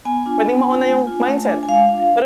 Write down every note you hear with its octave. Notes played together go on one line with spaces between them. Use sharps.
B3 G#5
D4 F4
B3
D4 F4
A3
D4 F4
A3
D4 F4
G#5
G#3 F5
D4 F4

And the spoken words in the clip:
Pwedeng mauna yung mindset. Pero